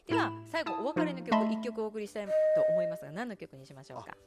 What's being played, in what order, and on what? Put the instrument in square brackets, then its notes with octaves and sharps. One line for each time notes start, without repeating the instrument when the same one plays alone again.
[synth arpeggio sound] A2 E4 B5 E7
E4 A5 D#6
F3 D#4 F4
A3 D#5 E5 A5 B5 C6
[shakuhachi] D#5